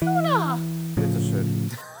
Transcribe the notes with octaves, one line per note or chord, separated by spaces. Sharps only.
E3
A2 C#3 F3